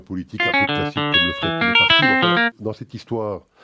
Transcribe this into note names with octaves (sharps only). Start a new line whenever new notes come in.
F4
C#4
D3
D3
C#5
E3
A#3
A#4
E4
C4
F3
A#3